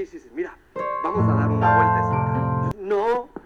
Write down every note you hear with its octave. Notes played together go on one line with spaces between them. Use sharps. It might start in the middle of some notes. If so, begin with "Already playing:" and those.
C5 C#5
F2 A2
F5 G5 A5 C6 F6 G6
C3 D7
C4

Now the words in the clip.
dices, mira, vamos a dar una vueltecita. No,